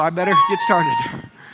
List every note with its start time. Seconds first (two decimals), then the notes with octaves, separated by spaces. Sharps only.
0.22 G#5
0.32 C#6
0.41 A#5
0.50 A5
0.60 A#5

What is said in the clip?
I better get started.